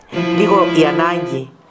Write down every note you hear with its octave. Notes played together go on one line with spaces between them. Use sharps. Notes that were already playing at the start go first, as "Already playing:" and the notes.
F3 E4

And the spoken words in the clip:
λίγο η ανάγκη